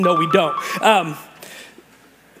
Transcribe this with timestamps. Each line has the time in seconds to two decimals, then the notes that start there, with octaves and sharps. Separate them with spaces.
0.03 D6
0.16 D6
0.31 E6
0.44 D6
0.57 C#6